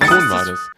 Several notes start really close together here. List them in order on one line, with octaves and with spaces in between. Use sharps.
A6 C#7 D#6 F#6